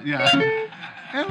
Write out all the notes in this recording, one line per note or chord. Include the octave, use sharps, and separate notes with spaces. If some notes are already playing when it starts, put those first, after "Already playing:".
C#5
F5
C#4
A4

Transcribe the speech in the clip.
yeah, it